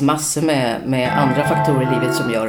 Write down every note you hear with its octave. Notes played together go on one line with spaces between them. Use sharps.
D#3 G#3 A4 C5 E5 G5
D3 A3
E4 F#4 F6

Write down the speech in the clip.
massor med, med andra faktorer i livet som gör